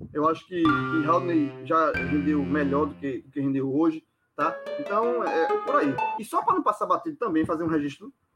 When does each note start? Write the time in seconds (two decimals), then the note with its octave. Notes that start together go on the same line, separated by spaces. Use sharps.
0.65 C3 D6 F6
1.94 F2 G6 D7
4.40 C#5
4.66 D5
4.86 E5
5.03 F4
5.27 G#5
5.49 G#4
5.67 D5
5.83 B4
5.98 A5